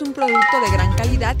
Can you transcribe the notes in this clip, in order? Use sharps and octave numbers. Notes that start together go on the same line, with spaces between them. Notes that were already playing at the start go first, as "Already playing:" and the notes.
G#5
C7
E6
A#6
B5